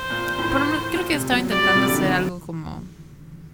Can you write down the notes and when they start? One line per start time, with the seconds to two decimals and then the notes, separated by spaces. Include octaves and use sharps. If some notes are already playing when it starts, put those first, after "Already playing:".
Already playing: C5
0.10 A#2
0.38 A2
0.95 A#2
1.13 C3
1.32 F#3
1.50 G3 D5
1.65 A#2
1.75 C3
1.86 D3
1.96 D#3
2.06 F#3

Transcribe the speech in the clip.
Por lo menos creo que estaba intentando hacer algo como.